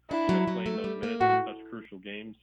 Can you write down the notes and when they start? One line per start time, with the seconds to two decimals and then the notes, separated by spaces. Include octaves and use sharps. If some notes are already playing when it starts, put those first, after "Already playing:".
0.10 D4 E4
0.29 F#3
0.48 F#3
0.66 A3
0.84 G3
1.03 A#3
1.20 A2 F#4